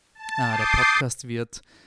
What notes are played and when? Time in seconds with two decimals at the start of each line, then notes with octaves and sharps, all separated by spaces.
0.15 A5
0.45 D6 D#6 G6 A6 C7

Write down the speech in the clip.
Äh, der Podcast wird